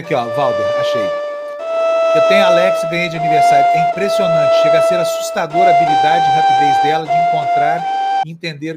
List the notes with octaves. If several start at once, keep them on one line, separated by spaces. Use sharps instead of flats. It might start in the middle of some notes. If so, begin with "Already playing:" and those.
D5
E5
F5
E5
F5
G5
F5
F5
G5